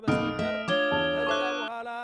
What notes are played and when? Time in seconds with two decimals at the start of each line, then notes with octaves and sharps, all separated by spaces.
0.08 B1 F2 A#3 D#4 D#6 F6 D7
0.39 A3 D#5 E5
0.68 D4 F4 C#5 D6 G#6 G7
0.91 E2 A5
1.27 A4 C5 E5 C#6 D6 F#6